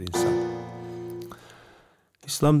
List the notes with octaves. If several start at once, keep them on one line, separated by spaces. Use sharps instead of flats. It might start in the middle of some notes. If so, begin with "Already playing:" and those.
F2 A#2 B3 D5 D#6